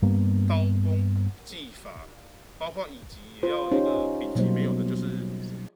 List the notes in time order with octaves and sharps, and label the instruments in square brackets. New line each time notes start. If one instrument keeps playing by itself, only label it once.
[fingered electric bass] G2 G3 A#3 B3
[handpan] F4 C5
C#4 D#4 G4 C5
B2 F#3 G3 A#3 C5